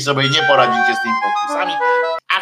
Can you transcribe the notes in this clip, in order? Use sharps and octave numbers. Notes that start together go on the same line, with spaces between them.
F6
G5
F#4
G5
G6
C6
G#5
D#6
D4
G#5
B4
E5